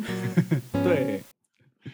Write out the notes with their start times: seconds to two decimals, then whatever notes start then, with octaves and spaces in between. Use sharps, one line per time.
0.08 A#2 F#3 A#3
0.74 G#2 F3 B3 C#4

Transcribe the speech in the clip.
对，